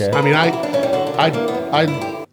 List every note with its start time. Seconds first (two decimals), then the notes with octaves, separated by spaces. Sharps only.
0.13 C#3 B4
0.22 A#4
0.33 E3 G4
0.43 F#4
0.53 E3 E4
0.63 D4
0.73 G2 C#4
0.83 G3
0.93 D3 F#4
1.07 D4
1.14 D3
1.21 G3
1.33 E3 A#3
1.48 B3
1.55 F#2
1.74 G2
1.88 E4
1.94 D3
2.01 G4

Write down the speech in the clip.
Okay. I mean, I, I, I